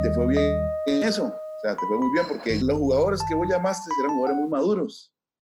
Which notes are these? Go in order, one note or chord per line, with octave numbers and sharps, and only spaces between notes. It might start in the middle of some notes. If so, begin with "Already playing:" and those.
Already playing: D#2 D#3 G3 D#5
D#5
B5
B5
G1 F#2 D#3
A5
B5
A5
F#5